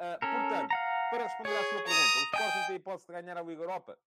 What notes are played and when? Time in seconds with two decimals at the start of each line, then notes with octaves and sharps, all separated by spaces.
0.22 C#4 A4 A#4
0.70 F5 F#5 A#5
1.45 G#4 C#5
1.87 A#5 D#6
2.34 D#5 G5 G#5 G6